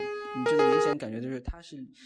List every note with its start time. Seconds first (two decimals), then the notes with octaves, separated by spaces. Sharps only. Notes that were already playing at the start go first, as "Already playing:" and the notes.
Already playing: G#4
0.46 A#4
0.59 G#4
0.72 G#4